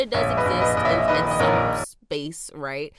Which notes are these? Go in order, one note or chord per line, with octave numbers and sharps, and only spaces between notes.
A#1 C#5 E5
B4 D#5
A#1
B4 D#5
A#1 D#5
C#5 E5
D#3 B4 D#5
D#5
A#1 A#4 C#5